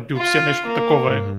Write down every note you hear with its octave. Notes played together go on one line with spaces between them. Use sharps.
F4
A#3